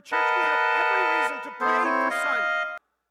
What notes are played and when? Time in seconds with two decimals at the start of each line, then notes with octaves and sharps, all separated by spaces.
0.12 A#4 B4 D#5 F#5 A5
1.61 B3 A4 C5
1.84 C4 E4 C#5
2.11 D#5 F5